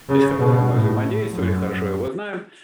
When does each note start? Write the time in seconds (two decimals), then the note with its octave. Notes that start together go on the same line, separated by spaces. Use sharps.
0.08 C#3
0.39 B2
0.71 A2
1.32 F#2